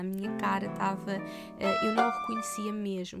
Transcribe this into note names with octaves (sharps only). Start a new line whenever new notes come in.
C3 A3 A4
E3 F#3
D#4 D5
E5
F5 F#5 D6
D5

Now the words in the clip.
a minha cara estava. Eu não o reconhecia mesmo.